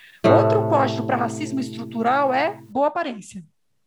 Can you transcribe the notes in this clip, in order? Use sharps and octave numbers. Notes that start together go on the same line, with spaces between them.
A2 C3 A3